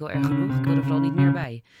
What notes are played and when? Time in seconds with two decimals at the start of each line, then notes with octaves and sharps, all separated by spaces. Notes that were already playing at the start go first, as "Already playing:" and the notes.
0.14 C#3
0.23 D3
0.31 C#3
0.50 C3
0.67 C#3
0.83 C#3
1.18 C#3